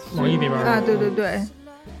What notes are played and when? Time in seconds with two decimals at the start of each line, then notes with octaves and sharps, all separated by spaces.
0.17 C#3 A#3 B3 F#4 G4 A#4 C5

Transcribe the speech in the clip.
网易那边啊，对对对，